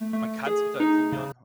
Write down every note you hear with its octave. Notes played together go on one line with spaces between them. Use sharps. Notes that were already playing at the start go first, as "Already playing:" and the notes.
Already playing: A3
A3
G#4
D#4
C#3